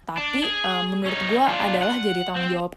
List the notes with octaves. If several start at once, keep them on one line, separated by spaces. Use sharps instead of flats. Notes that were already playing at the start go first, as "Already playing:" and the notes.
D4
G#4
C#4 D#4
D4 F4
F#5
C4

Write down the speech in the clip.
Tapi uh, menurut gue adalah jadi tanggung jawab